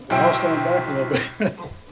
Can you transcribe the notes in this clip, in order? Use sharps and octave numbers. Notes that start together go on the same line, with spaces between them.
B1 F#3 E4 C5 G5 E6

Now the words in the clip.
I'll stand back a little bit.